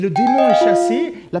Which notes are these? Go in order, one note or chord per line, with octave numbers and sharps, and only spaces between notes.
G5
G#5
D#5
F5
F4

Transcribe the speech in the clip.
le démon est chassé, la